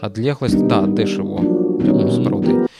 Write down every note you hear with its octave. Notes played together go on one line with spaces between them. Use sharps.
D#3 G3 A#3 B3 D4 D#4
G3
F3 F#3 A#3 D4
D#3 F#3 G3 B3 C#4 D#4
F3 A3 B3 G4 A#4